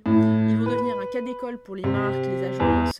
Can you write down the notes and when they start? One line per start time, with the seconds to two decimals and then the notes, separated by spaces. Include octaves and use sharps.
0.06 A2
0.66 B4
1.84 C3
2.60 E2